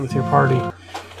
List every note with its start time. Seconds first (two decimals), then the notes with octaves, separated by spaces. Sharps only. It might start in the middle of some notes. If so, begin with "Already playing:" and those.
0.10 G#2 E3 F3 A3 F4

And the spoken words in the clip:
with your party.